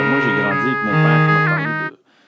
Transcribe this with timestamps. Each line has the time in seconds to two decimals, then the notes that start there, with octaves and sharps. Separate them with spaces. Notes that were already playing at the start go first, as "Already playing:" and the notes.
Already playing: C#3 A#4
0.51 G#4
0.90 D#3
1.27 G#4
1.47 F4
1.58 C#4
1.65 D#4